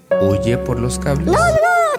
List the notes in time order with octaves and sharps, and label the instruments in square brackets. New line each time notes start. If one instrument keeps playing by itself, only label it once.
[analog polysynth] F#3 [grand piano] C#5
[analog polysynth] C#2
F#3
C#2
F#3
C#2
B2